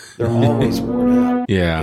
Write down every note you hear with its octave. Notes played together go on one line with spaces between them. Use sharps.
A#2
F#1
B3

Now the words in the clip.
They're always worn out. Yeah.